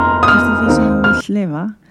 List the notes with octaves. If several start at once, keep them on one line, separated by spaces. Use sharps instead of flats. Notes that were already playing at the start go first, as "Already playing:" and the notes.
Already playing: F1 A#5 C6 F6
D#6
F6
D#2 D#3 C4 D#4
F6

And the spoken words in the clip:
eftir því sem þú vill lifa